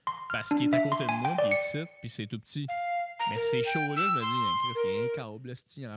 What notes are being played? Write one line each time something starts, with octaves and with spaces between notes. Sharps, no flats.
C6
F6
D4
E5
C6
G#5
G5
D5
C#7
F5
A#5
A#4
G5
E6
C6
A#4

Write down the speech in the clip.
parce qu'il est à côté de moi, puis il est ici, puis c'est tout petit. Mais ces shows-là, je me dis, ben, Chris, il y a un câble, esti, en,